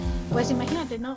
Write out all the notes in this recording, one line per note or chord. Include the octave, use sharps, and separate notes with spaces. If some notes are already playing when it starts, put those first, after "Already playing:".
Already playing: F2
F1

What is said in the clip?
pues imagínate, ¿no?